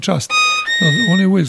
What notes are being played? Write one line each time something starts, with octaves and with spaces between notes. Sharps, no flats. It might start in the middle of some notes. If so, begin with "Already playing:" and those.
D#6
A#6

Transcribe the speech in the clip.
čast. On je uvijek